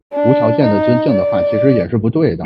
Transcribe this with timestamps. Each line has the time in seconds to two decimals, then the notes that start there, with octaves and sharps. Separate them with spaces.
0.13 D4
0.62 D#4
1.11 D5